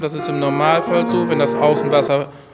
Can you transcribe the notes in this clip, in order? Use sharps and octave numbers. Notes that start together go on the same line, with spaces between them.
F4 G4
F4 G4
G#4 C#5
A#3 C5
A#2 C#5
A#4 C5
G4 A#4
A#4
G#3 G#4
G4
E4
F4